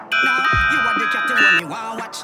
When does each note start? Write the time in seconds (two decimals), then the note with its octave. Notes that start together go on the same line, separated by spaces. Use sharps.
0.12 E6 F#6 G6 D7 D#7 F#7
0.45 D#6 G6 A#6 F#7
0.61 G6
1.02 G#6
1.36 F#6 A6 A#6 E7 F7